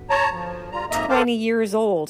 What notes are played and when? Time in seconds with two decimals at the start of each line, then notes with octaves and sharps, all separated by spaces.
0.10 C#5 A5 A#5
0.32 F3
0.72 G3 F4 A#5
0.90 F2 G#2 A#3 D#5 E5 A#5
1.09 A4 A#4 C5 F5 A5 D6